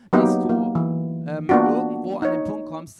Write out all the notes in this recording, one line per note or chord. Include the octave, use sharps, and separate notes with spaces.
F#3 A#3 B3 D#4 G4
A#3
E3
A#3 B3 D4 F4 F#4
D#4 C#5